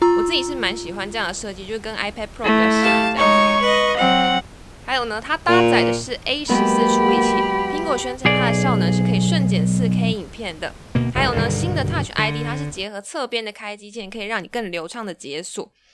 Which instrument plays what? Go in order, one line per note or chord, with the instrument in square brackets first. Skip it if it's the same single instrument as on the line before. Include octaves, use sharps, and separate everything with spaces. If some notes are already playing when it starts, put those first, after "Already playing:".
[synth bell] F4 A#5 E6
[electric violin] A3 E4
[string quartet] G4 F5 A5
[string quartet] G#3 D#4 C#5 [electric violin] C#6
[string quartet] B4 D#5
[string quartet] F#3 C4 [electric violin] F#5
[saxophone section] A#2
[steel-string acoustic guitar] F#3 G#3 B3 [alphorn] A#3 [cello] G4 [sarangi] B5
[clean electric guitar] B1 G#4 D5
[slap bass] D2 B2 A#3
F#1 C2 G#2
B1 G2 D3 D#3
D3